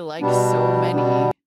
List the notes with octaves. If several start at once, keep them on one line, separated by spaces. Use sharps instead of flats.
B2 G3 B3 D4
B2 G3 B3 D4